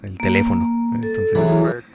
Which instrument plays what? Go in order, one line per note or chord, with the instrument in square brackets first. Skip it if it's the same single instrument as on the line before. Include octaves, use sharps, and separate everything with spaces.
[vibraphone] A#3
A4
[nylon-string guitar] E3 F#3 E4 [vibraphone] G#4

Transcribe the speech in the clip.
El teléfono. Entonces,